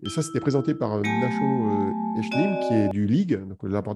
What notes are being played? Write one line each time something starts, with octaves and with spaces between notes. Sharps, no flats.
E4
F#3 A3 B3 G4 G#5 A5
C4 F#4 D5 D#5 G#5